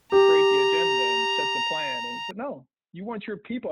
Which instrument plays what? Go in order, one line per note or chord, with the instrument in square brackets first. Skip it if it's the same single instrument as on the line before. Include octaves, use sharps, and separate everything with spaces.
[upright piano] G4 [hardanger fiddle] A#5